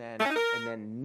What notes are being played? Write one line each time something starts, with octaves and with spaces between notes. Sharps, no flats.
A3
C#4
D#4
A#4